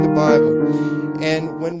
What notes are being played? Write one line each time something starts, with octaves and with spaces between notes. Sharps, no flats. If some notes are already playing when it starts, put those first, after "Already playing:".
Already playing: D#3 G3 F4
A#3 A#4
D3